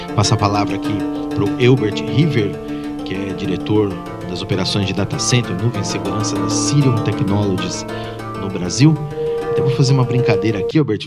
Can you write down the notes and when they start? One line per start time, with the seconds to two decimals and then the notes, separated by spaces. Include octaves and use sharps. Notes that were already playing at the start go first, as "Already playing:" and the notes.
Already playing: F3 A4
0.08 D3
0.23 D3 F4
0.39 D3
0.54 D3 D#4
0.70 C4
0.84 D3 D#4
1.00 D3
1.15 C4
1.31 D3
1.46 D3
1.62 D3
1.77 A3
1.92 A3
2.07 D3
2.22 A3
2.38 A3
2.53 D3
2.68 D3
2.84 D3
2.99 C4
3.14 A3
3.29 D3
3.44 D3
3.60 C4
3.75 C4
3.90 F3 G4
4.06 A2
4.21 F3
4.36 F3
4.52 F3
4.68 F3
4.83 C4
4.97 A2
5.12 A2 G4
5.28 C4
5.43 A2 F4
5.59 A2
5.74 F3 D#4
5.89 A2 D#4
6.05 C4 D4
6.20 A2 D#4
6.35 A2 D4
6.50 C4 D4
6.66 A3
6.81 A3 D4
6.97 C4
7.12 A2
7.28 A2
7.42 C4
7.58 A2 D#4
7.73 A3
7.88 A2 F4
8.04 A2
8.19 A2 G4
8.34 A3
8.50 A3
8.65 A2
8.81 G3
8.96 G3
9.11 D#3
9.26 G3
9.38 D#3 F4 G4
9.57 F2
9.72 A#3
9.87 G3
10.03 A#3
10.18 D#3
10.33 A#3
10.48 A#3